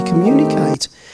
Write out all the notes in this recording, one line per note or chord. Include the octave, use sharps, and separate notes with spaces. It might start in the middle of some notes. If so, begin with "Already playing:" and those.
Already playing: F#3 A#3 F#4
D#3 A3 C4 D#4 G4